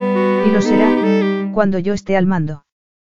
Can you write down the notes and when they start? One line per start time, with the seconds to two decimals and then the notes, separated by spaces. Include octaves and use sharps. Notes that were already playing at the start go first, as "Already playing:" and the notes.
Already playing: G3 B3
0.15 F#4
0.40 G4
0.65 B3 D#4 A4
0.85 G4
0.96 G4
1.03 G3 A4
1.22 G4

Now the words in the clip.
Y lo será, cuando yo esté al mando.